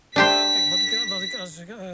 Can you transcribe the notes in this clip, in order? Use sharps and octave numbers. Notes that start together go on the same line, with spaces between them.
D4 G4 C5 B6